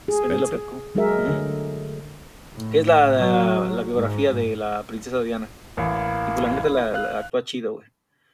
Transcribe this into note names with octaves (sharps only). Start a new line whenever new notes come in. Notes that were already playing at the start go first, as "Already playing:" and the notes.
G#4
F#3 G#3 F#4 G#4 A#4 E5
D3 A3
A2
F#3
G#2
A1 A#3 E4
F5 F#6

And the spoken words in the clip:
Penélope Spencer. Cruz. Que es la, la, la biografía de la princesa Diana. Y pues la Ah. neta la, la actúa chido, güey.